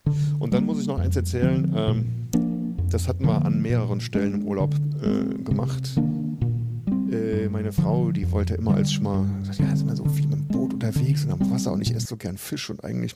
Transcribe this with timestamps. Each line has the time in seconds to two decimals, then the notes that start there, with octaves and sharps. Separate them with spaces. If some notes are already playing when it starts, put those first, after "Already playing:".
0.06 D3
0.52 G3 A#3
0.97 F2
1.42 D3 F3 C4
1.88 A#2
2.33 F3 A#3 D4
2.78 F2
3.24 D3 F3 A#3
3.70 A#2
4.15 G#3 D4
4.60 D3
5.06 G#3 C4
5.51 C3
5.97 D#3 A#3 D4
6.41 A#2
6.87 G3 C4
7.33 G2
7.78 D3 F3
8.23 F2
8.69 D3 G3
9.14 G2
9.59 D3 G3 C4
10.05 D3
10.50 G#3 C4
10.96 D3
11.40 G3 C4
11.86 A#2